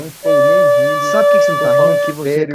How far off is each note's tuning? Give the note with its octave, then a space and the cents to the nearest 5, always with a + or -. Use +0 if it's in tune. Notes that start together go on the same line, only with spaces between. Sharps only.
D5 -25